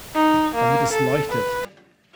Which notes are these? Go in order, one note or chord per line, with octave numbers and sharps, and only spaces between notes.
D#4
A#3
A4
B4